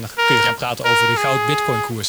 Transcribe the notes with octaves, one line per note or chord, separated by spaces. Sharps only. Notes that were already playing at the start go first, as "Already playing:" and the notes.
A#4
A#4
G#4